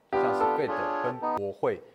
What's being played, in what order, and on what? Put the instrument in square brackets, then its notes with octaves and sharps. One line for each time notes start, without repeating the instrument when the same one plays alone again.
[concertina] B3 D4 F4 [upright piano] G4
[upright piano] A4
[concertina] D4 F4 G#4 C#5
B3 D#4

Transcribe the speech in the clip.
像是 Fed 跟国会